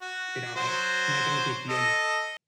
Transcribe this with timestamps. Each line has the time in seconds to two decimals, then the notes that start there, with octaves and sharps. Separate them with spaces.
0.02 F#4
0.56 F#3 F#4 C5
1.69 A4 D#5